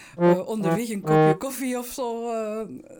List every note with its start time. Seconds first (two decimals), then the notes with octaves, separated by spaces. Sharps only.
0.19 F3
0.62 E3
1.05 D#3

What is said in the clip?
uh, onderweg een kopje koffie of zo uh,